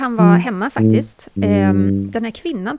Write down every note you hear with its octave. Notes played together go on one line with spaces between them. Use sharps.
F3
A2
G2